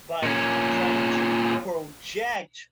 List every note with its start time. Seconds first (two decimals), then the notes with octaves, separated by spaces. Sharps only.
0.23 A#2 C#4